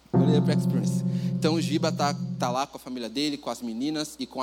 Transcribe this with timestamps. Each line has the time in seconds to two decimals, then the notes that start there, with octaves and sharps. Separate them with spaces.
0.14 C3 F3 F#3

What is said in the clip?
Role Up Experience. Então, o Giba está tá lá com a família dele, com as meninas e com